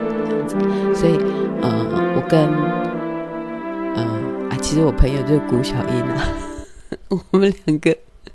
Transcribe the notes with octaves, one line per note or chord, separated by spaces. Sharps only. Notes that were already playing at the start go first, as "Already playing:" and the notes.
Already playing: E3 A3 A#3 D4 A4
G3 G4
E3 A3 C4
E4
F3 F4
E3 F3 A#3 D4 F4
E4
E4
G3 C4
D4
G3 D4 E4
E4